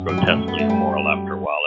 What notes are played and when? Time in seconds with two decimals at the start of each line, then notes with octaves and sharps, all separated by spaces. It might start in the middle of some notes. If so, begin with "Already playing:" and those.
Already playing: F#2
0.09 F#3
0.18 G3
0.27 A3
0.48 B3
0.59 A3
0.69 G3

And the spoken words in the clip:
grotesquely immoral after a while.